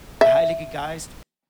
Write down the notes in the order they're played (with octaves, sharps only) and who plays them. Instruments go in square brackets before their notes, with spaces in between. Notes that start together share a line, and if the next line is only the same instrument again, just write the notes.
[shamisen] E5